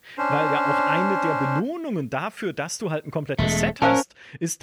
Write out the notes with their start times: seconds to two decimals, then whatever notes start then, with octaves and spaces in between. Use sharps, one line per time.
0.18 C#4 D4 C5
3.39 E1 G#3 A3
3.82 A#2 C#4 A#4 C5 F5 A5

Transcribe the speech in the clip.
Weil ja auch eine der Belohnungen dafür, dass du halt ein komplettes Set hast, ist,